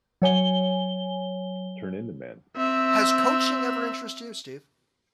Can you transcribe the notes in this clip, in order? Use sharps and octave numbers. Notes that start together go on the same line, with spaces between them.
F#3 C#5 G#5 G7
C4 E5